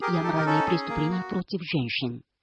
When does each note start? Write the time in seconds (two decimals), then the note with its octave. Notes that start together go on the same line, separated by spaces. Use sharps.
0.01 G4 G#4 A#4
0.13 G#4
0.24 D#4 A4
0.37 A#4
0.46 C#4 A4
0.67 G#4
0.89 A#3
1.11 F#4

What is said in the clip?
и аморальные преступления против женщин.